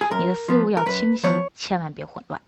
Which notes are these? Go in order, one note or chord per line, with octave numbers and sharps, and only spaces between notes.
G#4
F#2 A#4
F3 B3
A#4
F#2 B4
F3 B3 C#5